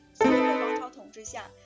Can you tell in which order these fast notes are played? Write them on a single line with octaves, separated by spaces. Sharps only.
A4 C4 D#4 B4